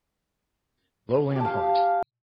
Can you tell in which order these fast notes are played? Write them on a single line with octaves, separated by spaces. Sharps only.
G#5 G4 A5 F5